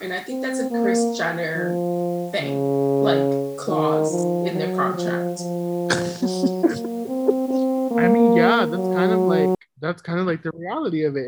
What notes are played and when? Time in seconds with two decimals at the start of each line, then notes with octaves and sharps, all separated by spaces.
0.29 C4
0.71 A#3
1.56 F3
2.41 C#3
3.68 D#3
4.10 F3
4.52 F#3
4.94 F3
5.37 F3
6.22 F#3
6.65 A#3
7.07 C4
7.48 C4
7.91 A#3
8.76 F#3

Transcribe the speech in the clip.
And I think that's a Kris Jenner thing, like clause in their contract. I mean, yeah, that's kind of like that's kind of like the reality of it